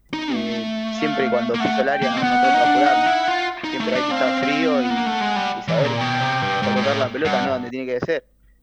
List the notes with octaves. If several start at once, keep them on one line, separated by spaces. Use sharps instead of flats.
D#4
A3
F5
A#3
A3 F#5
G5
A#3
C4
B3 F#5
C#4
D#4
D4
D#4
E4
F4
D#4
A3
D4
C4 F5
C4
B3 F#5
A#3
A3
G#3
G3
E3
A#2
B2 G5
C3
G2
G#2
G#2
A2
G2 F#5